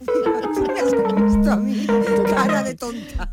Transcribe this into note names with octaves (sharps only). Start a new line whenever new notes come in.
A4 B4
E4 A4
D#4 G#4
G4
D4
C5
C#4 B4
A#4
G3
A4
G#3 A#4
G#3
G#3 A#4
G3
A#4
G3
G3 A#4
C5
G#3
D#5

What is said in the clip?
Digo, tú me has visto a mí cara de tonta.